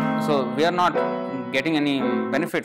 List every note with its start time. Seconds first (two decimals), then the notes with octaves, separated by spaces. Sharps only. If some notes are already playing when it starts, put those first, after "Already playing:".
Already playing: D#3 A3 C4
0.94 F#3 B3 F#4 B4 E5
2.00 A3 C4 F#4 B4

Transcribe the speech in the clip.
so we are not getting any benefit